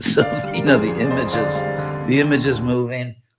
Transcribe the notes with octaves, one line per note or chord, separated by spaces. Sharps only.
D3 D5 F5
G3
A#4
F2 G#4 C5
F2
D5
F1 C5 D#5
D3 D5 F5
G3 D5 F5
D3
A#3
D#3
D#2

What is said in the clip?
So, you know, the images, the images moving,